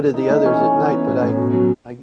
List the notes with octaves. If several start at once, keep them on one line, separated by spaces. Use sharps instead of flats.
D#4 E4
A3
E3 C#4
A3
E3
B3
A2
A2
B2
F#3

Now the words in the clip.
to the others at night, but I I,